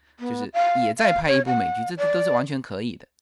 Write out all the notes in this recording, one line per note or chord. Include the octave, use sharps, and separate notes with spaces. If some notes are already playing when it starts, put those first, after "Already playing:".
B3
F5
F5
C#5
F#5
D5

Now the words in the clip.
就是。也在拍一部美剧，这这都是完全可以的。